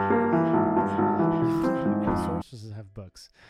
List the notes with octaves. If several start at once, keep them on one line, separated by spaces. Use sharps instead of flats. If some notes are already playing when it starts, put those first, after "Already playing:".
Already playing: G2
A#3
E3
G#1
G2
G#1
E3
E4
C4
G#2
F2